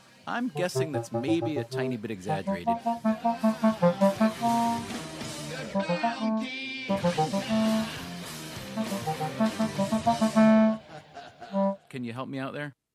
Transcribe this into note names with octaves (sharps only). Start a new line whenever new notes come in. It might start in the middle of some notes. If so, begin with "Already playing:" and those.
D3
C3
A#2
A#2
A2
A#2
A#2
C3
D#3
G3
A#3
A#3
A3
A#3
A3
A3
F3
G3
A3
A#3
G3
F3
A#3
A3
G3
F3
D#3
G3
A3
A3
G3
D#3
D#3
A3
A3
G3
A3
A#3
A3
A3
G3